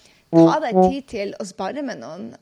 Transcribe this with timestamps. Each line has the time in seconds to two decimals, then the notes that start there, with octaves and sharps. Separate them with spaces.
0.33 E3
0.73 F#3